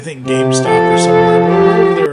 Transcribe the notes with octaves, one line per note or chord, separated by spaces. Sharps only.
C3 G4
F3 A4
A4
G4